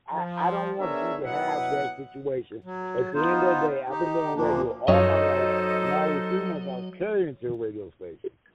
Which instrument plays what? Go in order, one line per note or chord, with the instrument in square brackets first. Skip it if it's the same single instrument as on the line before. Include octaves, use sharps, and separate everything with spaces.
[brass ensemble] F3
B3 D4 G#4 A#4 C#5 E5
B2 F#3 E4 B4 D#5 F#5
[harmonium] F#3
B3 D#4 F4 C5
D#4 G4
D2 A#2 F3 A#3 D4
[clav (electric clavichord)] F#2 [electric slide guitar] F#3 D#5 [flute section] D#4 A4 C5 [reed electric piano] C#5